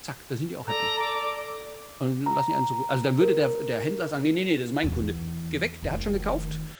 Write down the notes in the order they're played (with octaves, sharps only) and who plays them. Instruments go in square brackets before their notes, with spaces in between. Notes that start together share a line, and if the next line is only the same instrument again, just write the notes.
[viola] A4 D5 [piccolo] A#5
[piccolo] D6
[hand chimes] A#5
A#4
[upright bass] E2 E3
F1 D#3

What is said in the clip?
Zack, da sind die auch happy. Und dann lassen die einen zurück. Also dann würde der, der Händler sagen, nee, nee, nee, das ist mein Kunde. Geh weg, der hat schon gekauft.